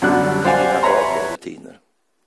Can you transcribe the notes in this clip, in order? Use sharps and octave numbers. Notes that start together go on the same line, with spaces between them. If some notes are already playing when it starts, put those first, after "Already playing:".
F#2 B2 D3 G3 F#6
G4 C5 D5 F5 F#5 G#5
B4 C#5 E5 A#5 C6